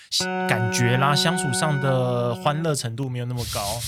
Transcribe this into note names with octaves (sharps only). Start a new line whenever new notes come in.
F#3 F#5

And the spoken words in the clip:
感觉啦，相处上的欢乐程度没有那么高。